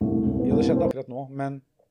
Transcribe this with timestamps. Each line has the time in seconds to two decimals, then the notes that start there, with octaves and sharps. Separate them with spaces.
0.01 C2 A3
0.26 C2
0.39 B3
0.51 C2
0.76 C4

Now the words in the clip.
Jo, det skjedde akkurat nå, men,